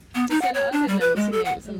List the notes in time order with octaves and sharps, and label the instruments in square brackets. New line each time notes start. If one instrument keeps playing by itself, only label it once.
[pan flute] B3
D#4
F#5
C#5
D4
G3
B4
G#3
A4
F#5